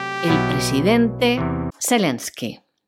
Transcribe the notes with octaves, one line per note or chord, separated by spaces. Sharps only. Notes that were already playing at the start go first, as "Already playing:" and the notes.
Already playing: C3 F#3 A3 G4
B1 B2 F#3 B3 E4
E2 C3 E3